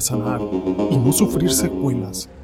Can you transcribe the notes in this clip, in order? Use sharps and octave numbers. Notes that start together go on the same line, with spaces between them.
G#2
G#2
G#2
F#2
F#2
G#2
F#2
F#2
A#2
C3
C3
G#2
F#2